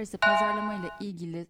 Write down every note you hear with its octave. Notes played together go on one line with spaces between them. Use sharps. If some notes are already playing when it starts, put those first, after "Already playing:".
E5 G#5 C6 F#6